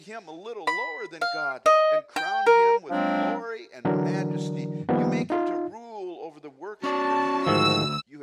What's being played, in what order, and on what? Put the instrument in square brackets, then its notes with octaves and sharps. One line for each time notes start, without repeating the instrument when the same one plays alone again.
[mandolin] B5
F5
D#5
G5
A#4
[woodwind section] F3 F#3 G#3 C4 D4
[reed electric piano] D3 E3 F#3 D4 A#4
D#3 F3 G3 A#3 B3
D#4 F4
[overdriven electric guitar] C#4 D5 [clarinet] F#4 [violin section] A5
[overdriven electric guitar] D2 [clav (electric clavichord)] G#2 D#3 F3 [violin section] E6